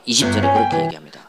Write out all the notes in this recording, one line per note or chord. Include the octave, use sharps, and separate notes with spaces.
G1
C#4
G5
E3